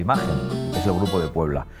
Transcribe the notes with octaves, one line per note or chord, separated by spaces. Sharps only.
C2 A2 F#3 F4 D5
C3 A3
D4 D#4 F#5 G5 A5
B4 C#5 F5 B5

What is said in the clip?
imagen, y que es el Grupo de Puebla.